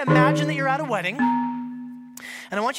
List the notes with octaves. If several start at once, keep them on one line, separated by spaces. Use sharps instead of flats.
D#3 E3 D#4 G#4 C5 D5
B3 A#5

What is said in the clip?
imagine that you're at a wedding. And I want